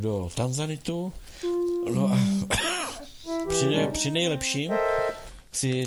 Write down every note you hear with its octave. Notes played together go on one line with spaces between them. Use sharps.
F4
G3
E4
E3 G4
G2 B2 G3 G#3 C#4 D4
D#4
C4
A4 A#4 C5 D#5 E5 G5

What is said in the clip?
do Tanzanitu, no a při, ne, při nejlepším si